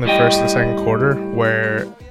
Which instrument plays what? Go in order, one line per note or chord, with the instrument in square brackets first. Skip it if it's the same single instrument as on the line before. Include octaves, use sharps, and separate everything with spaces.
[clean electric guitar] A2 G3 D#5 G5